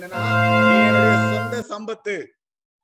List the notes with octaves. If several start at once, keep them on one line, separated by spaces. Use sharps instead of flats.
A2 C5 F5